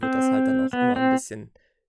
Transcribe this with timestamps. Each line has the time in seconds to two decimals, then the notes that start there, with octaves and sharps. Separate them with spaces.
0.03 C4
0.73 B3
0.96 C4